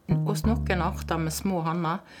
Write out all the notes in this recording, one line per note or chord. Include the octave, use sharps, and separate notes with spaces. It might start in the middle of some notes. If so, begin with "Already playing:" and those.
D#3
D2